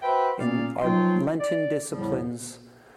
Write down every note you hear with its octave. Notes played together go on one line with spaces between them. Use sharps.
F#4 B4 C5 E5 G5
A#2 A#3 C#4 G#4 D5 F5
F3 F#3 D#4 F4 G5 C6
D5
E2 A2 C#3 F3 G3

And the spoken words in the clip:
in our Lenten disciplines